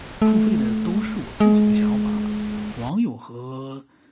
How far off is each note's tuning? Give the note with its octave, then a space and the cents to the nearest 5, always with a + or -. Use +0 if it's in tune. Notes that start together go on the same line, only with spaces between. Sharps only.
A3 -20
G#3 +25